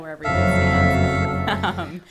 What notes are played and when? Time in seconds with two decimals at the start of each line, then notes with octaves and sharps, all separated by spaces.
0.24 F#1 F2 F#3 A4 E5 F5